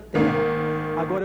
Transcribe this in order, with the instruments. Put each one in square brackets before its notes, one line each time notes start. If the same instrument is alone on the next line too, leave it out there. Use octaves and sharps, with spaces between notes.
[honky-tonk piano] G#2 D#3 A#3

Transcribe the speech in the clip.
terra Agora